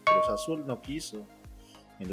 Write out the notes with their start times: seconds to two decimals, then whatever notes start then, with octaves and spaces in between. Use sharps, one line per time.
0.07 D#5 C#6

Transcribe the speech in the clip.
Cruz Azul no quiso, en